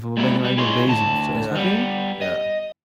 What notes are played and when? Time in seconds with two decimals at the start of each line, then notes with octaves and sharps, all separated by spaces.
0.17 G3 G#3 A#3 E4 F#4 D5
0.44 G3
0.58 E4 F4 G#4 C#5 D#5 C6
0.87 D2 A5
1.55 G3 B3
2.22 D#5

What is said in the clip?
Van, waar ben ik nou eigenlijk mee bezig of zo, Ja. snap je? Ja.